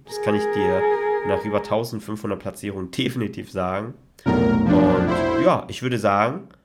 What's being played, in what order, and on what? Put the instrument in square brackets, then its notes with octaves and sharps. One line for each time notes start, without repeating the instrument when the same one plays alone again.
[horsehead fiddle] G#4 A#4
[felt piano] F1 B1 A2 [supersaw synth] A#4
[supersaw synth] F3 D4
E4 C5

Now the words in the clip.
Das kann ich dir nach über 1500 Platzierungen definitiv sagen. Und ja, ich würde sagen,